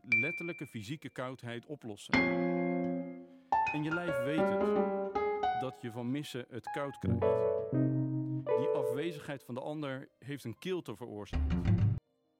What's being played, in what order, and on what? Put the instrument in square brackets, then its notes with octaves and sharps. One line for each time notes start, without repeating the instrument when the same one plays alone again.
[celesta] D7
[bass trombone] F3 [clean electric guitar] C4 C#5 G#5 [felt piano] C7
[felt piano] A5
D#7
F6
C#5
G3
G#3
G3
G#4
F#5
[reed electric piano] G#5
F#2 A#2
A4 B4 C#5 D5 E5
C3 D#4
A4 B4 D5
[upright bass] D2 C4
F2 F3
G#2 F3
G#2 C3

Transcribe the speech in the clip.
letterlijke fysieke koudheid oplossen. En je lijf weet het, dat je van missen het koud krijgt. Die afwezigheid van de ander heeft een kilte veroorzaakt.